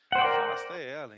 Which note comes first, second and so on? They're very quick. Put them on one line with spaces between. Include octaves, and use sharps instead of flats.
F#5 C5 G5 D5 A#4